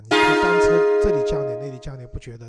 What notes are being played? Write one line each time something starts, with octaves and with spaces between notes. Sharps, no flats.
D#4 F4 G#4